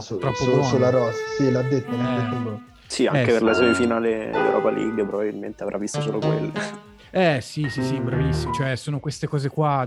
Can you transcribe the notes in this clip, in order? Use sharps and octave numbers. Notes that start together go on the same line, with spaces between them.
B4
A4
B3
F#2 F6
G4 G#4 B4 A5
D3
D#3
G#3
A#6
C3
A#2
D#2
A#2
B5